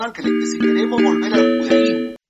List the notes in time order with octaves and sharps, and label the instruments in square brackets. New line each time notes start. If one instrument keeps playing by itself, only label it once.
[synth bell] A#3 D#4 G4
A#3 D#4 G4
A#3 D#4 G4
B3 E4 A4 C#5
B3 E4 A4 C#5